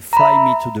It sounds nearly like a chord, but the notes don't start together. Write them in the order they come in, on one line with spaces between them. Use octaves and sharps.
A#5 B5 E5